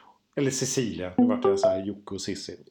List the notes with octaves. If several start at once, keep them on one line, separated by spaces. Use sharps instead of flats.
B3
G4
E5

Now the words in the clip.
Eller Cecilia. Nu vart jag så här Jocke och Sissi.